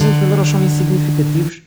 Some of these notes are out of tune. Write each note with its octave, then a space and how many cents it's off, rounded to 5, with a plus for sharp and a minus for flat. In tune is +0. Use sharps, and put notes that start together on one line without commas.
D3 +20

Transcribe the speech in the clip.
300 mil euros são insignificativos